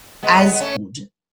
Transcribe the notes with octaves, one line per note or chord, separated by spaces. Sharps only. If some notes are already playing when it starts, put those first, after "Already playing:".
G#3 B3
B3
A3 C#4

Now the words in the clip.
as good